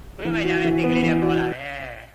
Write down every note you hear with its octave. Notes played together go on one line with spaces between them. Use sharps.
E3
F#4
E3
B3
E3
F#4